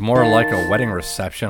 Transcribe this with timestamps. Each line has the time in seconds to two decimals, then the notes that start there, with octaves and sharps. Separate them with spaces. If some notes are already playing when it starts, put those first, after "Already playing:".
0.15 D#3 F4 F5 A5